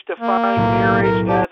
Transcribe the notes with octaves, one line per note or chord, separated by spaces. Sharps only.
A#3
B1 A2
A#4
G4 D5 A5